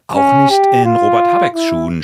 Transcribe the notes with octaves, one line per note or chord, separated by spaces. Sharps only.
C#4
G4
F4
E4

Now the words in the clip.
auch nicht in Robert Habecks Schuhen